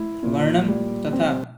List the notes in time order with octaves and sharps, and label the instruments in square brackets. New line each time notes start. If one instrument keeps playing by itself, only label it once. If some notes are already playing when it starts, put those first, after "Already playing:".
Already playing: [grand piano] E4
A#2
G3
C4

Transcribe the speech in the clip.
वर्णम तथा